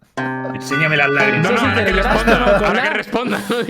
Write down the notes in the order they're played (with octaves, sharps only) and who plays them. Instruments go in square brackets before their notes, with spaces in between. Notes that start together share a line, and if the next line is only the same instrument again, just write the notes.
[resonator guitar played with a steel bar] C3
[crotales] D6 F#6 B6
[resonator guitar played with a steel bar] G#3 [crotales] D#7
[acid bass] G2 [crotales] G#6 A6
[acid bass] F#1 [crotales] E6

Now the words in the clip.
Enséñame las No, lágrimas. no, Sé ahora que sincero, ¿lloraste responda. no, Ahora que responda.